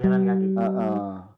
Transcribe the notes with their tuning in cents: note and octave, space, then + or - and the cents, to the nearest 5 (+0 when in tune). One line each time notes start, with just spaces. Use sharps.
G3 -40